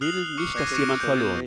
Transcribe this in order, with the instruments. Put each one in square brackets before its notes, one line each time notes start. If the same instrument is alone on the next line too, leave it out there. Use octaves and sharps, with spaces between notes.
[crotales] D#6 F6 F#6 C7 F7 F#7
C#6 D6 F6 C7 C#7
D6 F#6 G#6 A#6 C7 D#7
C#6 D6 F#6 A#6 C#7 D7
G6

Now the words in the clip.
will nicht, dass jemand verloren